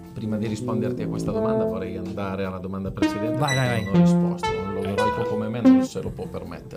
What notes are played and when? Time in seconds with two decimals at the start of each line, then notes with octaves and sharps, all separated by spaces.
0.21 G#2
0.60 B2
0.96 A1
1.33 A3
1.81 A2
3.02 D#4
3.48 B6
3.94 F3
4.43 A4
4.98 B4
5.65 C4